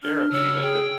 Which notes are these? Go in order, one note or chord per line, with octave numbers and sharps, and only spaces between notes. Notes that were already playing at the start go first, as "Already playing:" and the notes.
D4 F6
C#3 F#4 C#5 E6
G#4 G5